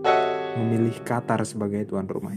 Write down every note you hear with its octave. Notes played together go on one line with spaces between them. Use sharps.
F#4 A4 C#5 D#5 E5 F#5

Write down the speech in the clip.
memilih Qatar sebagai tuan rumah.